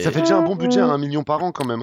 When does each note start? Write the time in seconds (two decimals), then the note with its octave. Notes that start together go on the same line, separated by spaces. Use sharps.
0.16 E4
0.58 B3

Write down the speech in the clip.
ça fait déjà un bon budget, un million par an quand même.